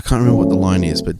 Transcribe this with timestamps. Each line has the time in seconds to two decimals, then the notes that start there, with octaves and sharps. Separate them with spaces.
0.20 G#2 F3 A3 C#4
0.61 F#2 C#3 E3 A3 C4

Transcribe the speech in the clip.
can't remember what the line is, but